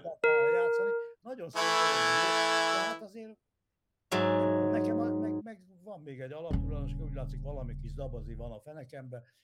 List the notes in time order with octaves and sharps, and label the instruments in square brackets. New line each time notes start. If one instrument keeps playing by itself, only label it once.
[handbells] A#4
[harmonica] E3 A3 E4
[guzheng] G#2 F#3 E5
[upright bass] D#1 C#3